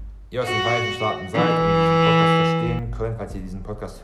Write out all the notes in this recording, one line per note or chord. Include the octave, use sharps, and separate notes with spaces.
F#4
E3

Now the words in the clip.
ihr aus den Vereinigten Staaten seid und diesen Podcast verstehen könnt, falls ihr diesen Podcast